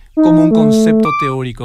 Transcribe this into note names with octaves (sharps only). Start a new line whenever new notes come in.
D#4
A3
D6